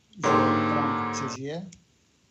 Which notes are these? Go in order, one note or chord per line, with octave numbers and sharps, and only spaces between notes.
G#2 D3 A#3 G4 C#5 C6